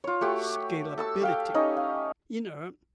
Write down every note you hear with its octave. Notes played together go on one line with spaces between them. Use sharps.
F4 C#5
A3 F#4 G4
A4 A5 E6
G4 F5 G5
C#4 D#4 D#5
F5